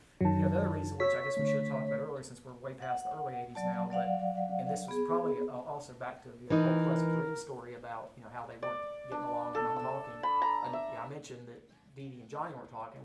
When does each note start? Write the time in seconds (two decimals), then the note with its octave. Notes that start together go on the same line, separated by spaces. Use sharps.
0.21 F#2 D#3 F#3 A5
1.00 F#4 C#5 E6 B6
1.37 D3 A3
2.82 F#5
3.55 F#3 D5 A5
3.90 F#3 D5 F5 F#5
4.88 B3 G#4
6.50 E3 D#4 A#4
8.63 D5
9.12 D4
9.55 A4
9.76 E6
10.23 B5
10.42 A#5
10.73 E5